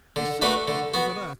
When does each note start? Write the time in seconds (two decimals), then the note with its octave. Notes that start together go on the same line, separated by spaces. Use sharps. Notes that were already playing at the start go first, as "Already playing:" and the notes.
0.16 D3
0.42 A3 D4 F#4 B4
0.68 D3
0.94 B3 F#4